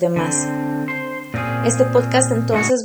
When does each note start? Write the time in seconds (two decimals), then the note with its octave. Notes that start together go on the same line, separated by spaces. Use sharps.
0.16 D3 C4
0.88 C5
1.34 A#2 C4 C#4 G#4
2.53 A2 D3 G#3 F#4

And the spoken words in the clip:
demás. Este podcast entonces